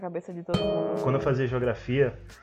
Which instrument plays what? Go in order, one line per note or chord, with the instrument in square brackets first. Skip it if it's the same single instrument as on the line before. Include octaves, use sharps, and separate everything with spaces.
[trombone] A2 [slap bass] D#3 F#3 G#3 [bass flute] G#4 [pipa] D#5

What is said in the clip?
cabeça de todo mundo. Quando eu fazia geografia,